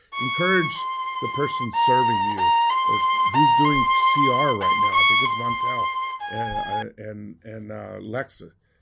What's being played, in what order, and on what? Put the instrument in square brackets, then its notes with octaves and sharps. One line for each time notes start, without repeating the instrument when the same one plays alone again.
[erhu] C#6
C6
A#5
A#5
C6
A#5
C6
C6
C#6
C6
G#5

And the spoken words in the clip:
Encourage the person serving you or who's doing CR right now. I think it's Montel and uh, and and uh, Lexa.